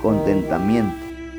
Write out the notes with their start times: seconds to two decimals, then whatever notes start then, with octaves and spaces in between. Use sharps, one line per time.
0.05 D#3
0.48 G4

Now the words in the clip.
contentamiento,